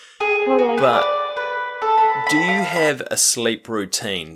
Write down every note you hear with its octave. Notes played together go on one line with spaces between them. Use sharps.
G#4
F#4
B4
D5
B4
A4
B5
B5
F5
B5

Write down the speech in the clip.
Totally. But do you have a sleep routine?